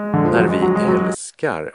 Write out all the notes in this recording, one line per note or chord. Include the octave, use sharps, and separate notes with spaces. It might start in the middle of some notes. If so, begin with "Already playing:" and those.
Already playing: G#3
D3
F3
F#3
G#3
F#3
G#3
F#3